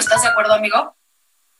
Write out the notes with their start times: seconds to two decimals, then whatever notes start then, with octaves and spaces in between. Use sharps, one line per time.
0.07 F#6
0.16 B5
0.25 F6